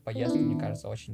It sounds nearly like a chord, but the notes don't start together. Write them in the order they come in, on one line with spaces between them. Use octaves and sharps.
C4 B3 E4 D4 D#3